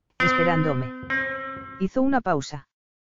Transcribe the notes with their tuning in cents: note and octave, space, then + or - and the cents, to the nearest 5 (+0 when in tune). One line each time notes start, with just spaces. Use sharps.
C4 -40
C4 +35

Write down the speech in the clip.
esperándome. Hizo una pausa.